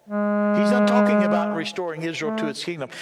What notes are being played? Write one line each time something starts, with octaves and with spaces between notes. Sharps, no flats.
G#3
A3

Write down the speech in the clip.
He's not talking about restoring Israel to its kingdom.